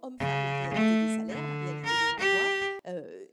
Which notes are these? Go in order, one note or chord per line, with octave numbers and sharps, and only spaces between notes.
C#3
A3
D3
A#4
G4